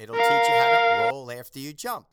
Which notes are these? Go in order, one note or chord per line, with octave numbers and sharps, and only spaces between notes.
A#4 F5